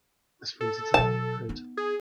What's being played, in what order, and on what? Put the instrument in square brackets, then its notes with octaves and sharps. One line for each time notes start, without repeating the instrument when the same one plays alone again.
[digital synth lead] A4
[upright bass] B2 F#3 [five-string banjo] A5
[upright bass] B3 D#4
[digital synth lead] G#4